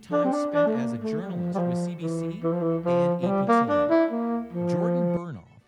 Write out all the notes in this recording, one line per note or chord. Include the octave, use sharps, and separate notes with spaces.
D4
C4
D4
D4
A3
A#3
A3
G3
F3
G3
F3
E3
E3
F3
E3
F3
F3
G3
A#3
D4
E4
A#3
F3